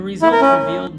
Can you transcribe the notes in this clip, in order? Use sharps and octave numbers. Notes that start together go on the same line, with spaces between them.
E4
A#4
C#4